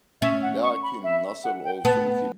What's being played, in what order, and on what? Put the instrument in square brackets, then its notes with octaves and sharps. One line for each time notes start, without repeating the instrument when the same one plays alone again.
[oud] C#4 [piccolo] E5
[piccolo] F#5
C#6
B5
E5
F#5
G5
[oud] B3 [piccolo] A5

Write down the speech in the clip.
Lakin nasıl olsun ki